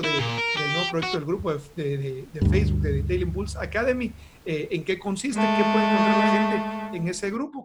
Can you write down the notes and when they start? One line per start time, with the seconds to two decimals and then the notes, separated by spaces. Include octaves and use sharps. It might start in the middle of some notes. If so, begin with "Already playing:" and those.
0.04 E4
0.19 A#2
0.38 A#4
0.57 G4
1.03 F#4
2.41 D2 G2
5.34 G#3 A3